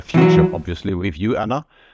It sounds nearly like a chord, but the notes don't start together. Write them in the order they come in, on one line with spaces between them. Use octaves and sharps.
E3 F#4 F#3